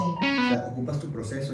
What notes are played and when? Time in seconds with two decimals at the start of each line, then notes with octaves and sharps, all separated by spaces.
0.23 C#4
0.38 B3